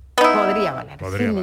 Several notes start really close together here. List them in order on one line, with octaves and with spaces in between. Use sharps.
B3 D#4 E4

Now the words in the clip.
Podría valer, Podría sin valer.